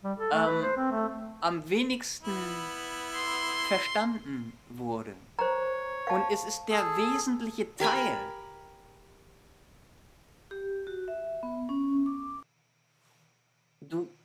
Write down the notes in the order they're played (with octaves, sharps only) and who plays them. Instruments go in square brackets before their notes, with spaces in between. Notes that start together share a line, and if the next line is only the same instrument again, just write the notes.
[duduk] G3
A4
A3
B4
C5
C4
A3
[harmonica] B3 E4
[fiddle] C6
[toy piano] C5 A#5 [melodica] C#5
[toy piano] F5 A5
[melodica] G#4 A4
[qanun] G4 A#4 G#5 B5
[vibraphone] G4
F#4
E5
B3
C#4
D6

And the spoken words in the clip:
ähm, am wenigsten verstanden wurde. Und es ist der wesentliche Teil Du